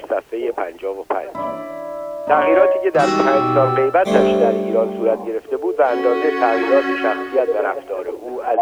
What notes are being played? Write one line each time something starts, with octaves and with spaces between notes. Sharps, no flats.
E4 D5
D#4 F#4 C#5
D#2 G3 G#3 F#4 G4 D5 E6
B2
G3 A3 D4 C5 C#5
C#4 F#4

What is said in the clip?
صفحه 55 تغییراتی که در پنج سال غیبتش در ایران صورت گرفته بود و اندازه تغییرات شخصیت و رفتار او از